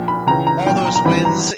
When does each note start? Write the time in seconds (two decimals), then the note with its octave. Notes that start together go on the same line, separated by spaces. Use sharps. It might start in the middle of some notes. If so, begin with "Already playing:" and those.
Already playing: A#1 A#2
0.08 B5
0.27 C#2 C#3 E3 A#5
0.47 A#5
0.66 B1 A#2 G5
0.85 A#5
0.96 A#5
1.05 G#1 G2 E3 B5
1.25 A#5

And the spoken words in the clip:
all those wins.